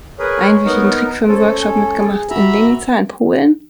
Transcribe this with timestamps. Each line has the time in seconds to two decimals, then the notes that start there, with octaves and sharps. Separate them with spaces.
0.19 G#4 A#4 B4 C#5
0.65 B3 D#4 A#4
1.28 C#4 A4 C5
1.62 G#5
1.98 G#4
2.30 F#4 E5 A#5 B5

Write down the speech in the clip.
einwöchigen Trickfilm-Workshop mitgemacht in Lenica in Polen.